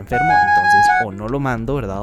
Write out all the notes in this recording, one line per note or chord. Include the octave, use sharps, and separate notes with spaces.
F#5
G#5
G#5
G#5
F#5